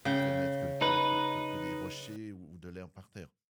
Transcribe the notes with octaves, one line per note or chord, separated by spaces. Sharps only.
C#3 G5
D#4 B4